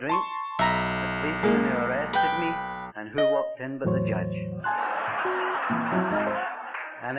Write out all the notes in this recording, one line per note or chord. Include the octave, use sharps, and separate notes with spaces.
A5 C6 C#6
B1 E5 A#5 B5
G#3 A#3
B4 G5
D#5
E2 A2 E3 F#3 C5 C#5
G#5 A5 C6 F#6
F#4
A#2 E3
F#3 E4
G#1 D#4 D#5 F6
C5